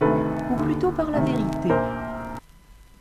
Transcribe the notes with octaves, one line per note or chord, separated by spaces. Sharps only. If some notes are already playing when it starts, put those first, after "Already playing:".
D2 C3 D#3 A4 B4
D#2 D3
D2 C3 D#3
A#1 A#2 A#4 C5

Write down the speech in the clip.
ou plutôt par la vérité